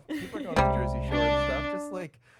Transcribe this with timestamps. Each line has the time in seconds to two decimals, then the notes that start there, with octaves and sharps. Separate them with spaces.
0.56 C2 C3 G3 G#3
1.10 D4